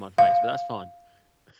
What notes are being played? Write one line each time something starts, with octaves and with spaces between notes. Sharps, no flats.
F5